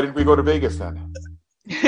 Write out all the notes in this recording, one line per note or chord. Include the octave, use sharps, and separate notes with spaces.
E2 D4